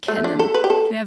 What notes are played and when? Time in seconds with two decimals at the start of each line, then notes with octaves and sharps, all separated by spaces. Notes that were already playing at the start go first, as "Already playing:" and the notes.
0.08 A3
0.24 D4
0.39 A4
0.54 B4
0.64 G4
0.70 A4